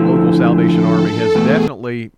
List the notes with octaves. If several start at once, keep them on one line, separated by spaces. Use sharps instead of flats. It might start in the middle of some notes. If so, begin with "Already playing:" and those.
Already playing: D3 F3 A3 E4
A4
E2 B2 A3 G#4